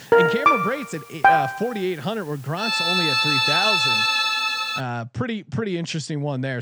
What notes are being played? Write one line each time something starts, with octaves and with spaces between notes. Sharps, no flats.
A#4
D6
G5
A5 E6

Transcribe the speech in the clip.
And Cameron Brate's at uh, forty eight hundred, where Gronk's only at three thousand. Uh, pretty pretty interesting one there.